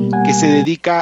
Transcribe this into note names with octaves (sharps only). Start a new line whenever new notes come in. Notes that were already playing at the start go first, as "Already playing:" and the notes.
Already playing: B2 G3 A#3
F#5 G#5